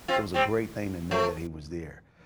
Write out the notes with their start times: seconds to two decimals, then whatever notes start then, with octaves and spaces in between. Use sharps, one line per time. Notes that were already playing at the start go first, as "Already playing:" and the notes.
0.08 C4 F4
0.34 G3 C4
1.11 F3 A3